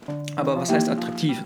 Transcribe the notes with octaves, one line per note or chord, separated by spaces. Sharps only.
D3
D#3
F3
E3 A#3 D#4 G4
F3
G3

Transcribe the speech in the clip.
Aber was heißt attraktiv?